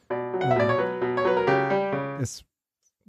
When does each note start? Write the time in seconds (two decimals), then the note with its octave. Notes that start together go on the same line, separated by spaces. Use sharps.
0.10 B2 D5
0.34 F#3
0.41 F#5
0.51 E5
0.56 B2 D5
0.69 C#5
0.78 F#3 B4
1.01 B2
1.17 C#5
1.25 F#3 B4
1.37 A#4
1.47 C#3 G4
1.70 G3
1.92 C#3